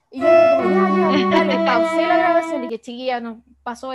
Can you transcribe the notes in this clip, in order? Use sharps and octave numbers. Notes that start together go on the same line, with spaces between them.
F4 E5
G3 F#4
E4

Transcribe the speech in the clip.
Y yo que como, ya, ya, dale, pausé la grabación y dije, chiquilla, no, pasó